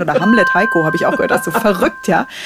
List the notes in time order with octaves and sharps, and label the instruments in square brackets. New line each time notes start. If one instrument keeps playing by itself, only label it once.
[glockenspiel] C6 G6